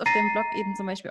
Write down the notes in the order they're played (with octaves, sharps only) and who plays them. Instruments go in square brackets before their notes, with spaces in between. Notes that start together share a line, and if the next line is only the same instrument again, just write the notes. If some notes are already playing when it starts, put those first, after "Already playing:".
[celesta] A#5 A6 A#6 C7 D#7